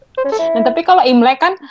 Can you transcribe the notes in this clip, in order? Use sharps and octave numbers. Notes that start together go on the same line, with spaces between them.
C5
C#4
A4
E4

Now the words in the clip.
Nah, tapi kalau Imlek kan